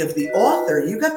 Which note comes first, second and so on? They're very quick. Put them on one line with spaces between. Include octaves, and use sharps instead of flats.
B4 D#5 F#4 F4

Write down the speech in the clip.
of the author. You've got